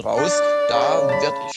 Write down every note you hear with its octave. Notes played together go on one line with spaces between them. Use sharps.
D4 D5
C#3
A5 B5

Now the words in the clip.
raus. Da werde ich